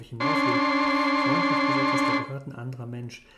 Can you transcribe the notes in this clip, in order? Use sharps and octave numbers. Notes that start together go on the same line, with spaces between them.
C#4 D4 C6